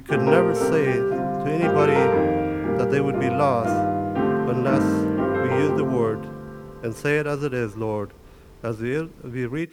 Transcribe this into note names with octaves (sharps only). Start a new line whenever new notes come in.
A#2 A3 C4 G4
G4 A#4
A4
C3 G3 C4 G4 A#4
G4
D3 G3 C4 F4
G2 F3 A#3 G4
F4 A4
G4 A#4
F2 D#3 A#3
A#2 G3 A#3
G2 F3 A#3 F4
G2 D#3 G3 A#3 F4
D3 F3 A3 C4 G4
G2 D#3 A3 C4
G2 F3 C4 G4
A4 C5
G4 A#4
D3 F3 A3 C4 G4